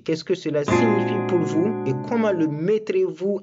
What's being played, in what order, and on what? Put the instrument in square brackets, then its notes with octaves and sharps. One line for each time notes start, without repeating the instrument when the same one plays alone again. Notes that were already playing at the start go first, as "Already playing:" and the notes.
[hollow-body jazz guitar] A#2 [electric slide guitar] G#3 D4 G#4 [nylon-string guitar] C4 F4 [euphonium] F#4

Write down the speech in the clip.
Qu'est-ce que cela signifie pour vous et comment le mettrez-vous